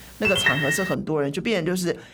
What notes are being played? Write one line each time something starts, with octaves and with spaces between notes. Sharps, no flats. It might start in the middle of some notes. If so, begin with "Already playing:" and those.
E7
G7
A#6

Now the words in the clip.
那个场合是很多人，就变成就是